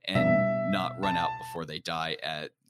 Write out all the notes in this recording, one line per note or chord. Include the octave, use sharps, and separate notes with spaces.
B2 G3 B3 D4 E5
A5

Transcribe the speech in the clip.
and not run out before they die at